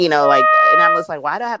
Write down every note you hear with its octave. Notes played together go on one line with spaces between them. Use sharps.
D#5